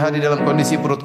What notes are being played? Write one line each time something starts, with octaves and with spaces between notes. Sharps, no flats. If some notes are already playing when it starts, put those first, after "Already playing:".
Already playing: D3
F#3 B3 D#4 F#4